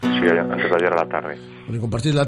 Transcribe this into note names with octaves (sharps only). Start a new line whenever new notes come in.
B2 F#3 B3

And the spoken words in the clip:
Sí, antes de ayer a la tarde. Bueno, compartir la